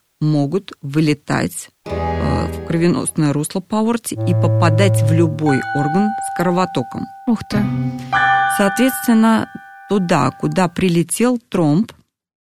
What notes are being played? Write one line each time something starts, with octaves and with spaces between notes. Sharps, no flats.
E2 G3 G#3 G#4
A2
G5 F#6
C3 B3
G5 D6 F#6 G#6 A6